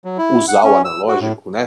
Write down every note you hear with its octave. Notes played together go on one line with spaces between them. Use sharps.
F#3
E4
F#5
C#4
E6
F#4
A2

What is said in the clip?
usar o analógico, né?